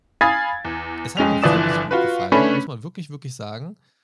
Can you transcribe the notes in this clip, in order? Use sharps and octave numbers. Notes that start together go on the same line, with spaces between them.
F5 G#5 B5 D#6 G#6 A6
E2
F2 G#3 C#4 F7
G1 E3 F3 D5 D#6 E7
F4 F#4 B4
A3 C#4 D4 B4 C#5 B5